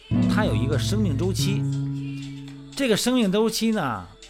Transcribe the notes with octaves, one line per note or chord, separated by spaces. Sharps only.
A2 F#3 G#3 B3
C2 A2
C#3